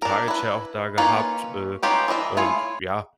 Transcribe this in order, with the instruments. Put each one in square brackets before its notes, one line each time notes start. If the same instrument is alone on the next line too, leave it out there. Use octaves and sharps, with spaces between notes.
[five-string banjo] D4 A#4
E4 B4
A#3 C#4 D#4 F4 B4
C#4 D#4 F4 G4 B4
E3 D4 D#5 E5
E4 F4 C#5 G#5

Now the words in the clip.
Target Share auch da gehabt. Äh, und ja,